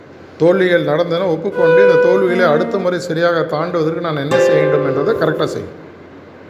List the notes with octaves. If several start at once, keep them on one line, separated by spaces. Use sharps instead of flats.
B4
A#3
E3 F4 G4 C5 D5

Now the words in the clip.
தோல்விகள் நடந்தன ஒப்புக்கொண்டு இந்த தோல்விகளை அடுத்த முறை சரியாக தாண்டுவதற்கு நான் என்ன செய்ய வேண்டும் என்றதை கரெக்டாக செய்யும்